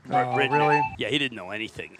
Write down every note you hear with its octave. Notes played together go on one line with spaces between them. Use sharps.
F#5
G5
A5
G5
A5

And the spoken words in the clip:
Oh, written it. really? Yeah, he didn't know anything.